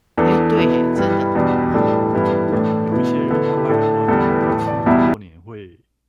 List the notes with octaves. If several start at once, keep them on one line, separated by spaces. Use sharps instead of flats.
E2 E3 B3 D4 A4
B2 B3 E4
G2 G3 E4 B4
E2 B2 G3 D4
A2 E3 G3 D4 A4
G2 E3 G3 B3 E4
A2 E3 A3 D4
B2 B3 E4
D3 B3 E4 A4
G4
A2 A3 D4 A4
E2 D3 G3 E4 A4
D5
B4
G4
A2 E3 A3 A4
D5
E2 B2 G3 E4 E5